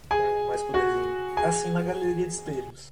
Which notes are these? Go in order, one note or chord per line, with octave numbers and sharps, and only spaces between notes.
G#4 G#5
F#4 F#5
G#4 G#5